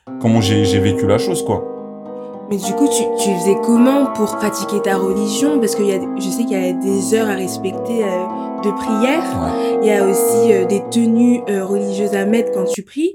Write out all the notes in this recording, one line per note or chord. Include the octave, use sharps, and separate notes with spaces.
C3
D#3 F#3
C3
D#3 F#3
G#3
B3 D#4
G#3
B3 D#4
G3
A#3 D4 G4
G3
A#3 D4 G4
A3
C#4 E4
A3
C#4 E4
D#3
G#3 C4 D#4
D#3
G#3 C4 D#4
C4
E4 G#4
C4
E4 G#4
A2
F#3 B3
A2
F#3 B3
A3
C4 E4
A3
C4 E4
F#3
A#3 D#4 G#4
F#3
A#3 D#4 G#4
A#2
F#3 B3
A#2
F#3 B3
C#3
E3 G3 B3
C#3
E3 G3 B3
G#3